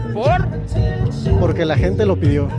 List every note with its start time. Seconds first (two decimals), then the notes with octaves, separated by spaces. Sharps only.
0.39 G#1 D3
0.71 G#1
1.00 F#2 C#3 A3
1.31 F#2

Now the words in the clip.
¿Por? Porque la gente lo pidió.